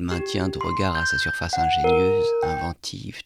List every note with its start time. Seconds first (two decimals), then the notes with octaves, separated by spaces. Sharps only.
0.12 G4
0.61 C6
0.95 G6
1.53 F#5
1.84 A#4
2.43 G5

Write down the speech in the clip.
maintient au regard à sa surface ingénieuse, inventive,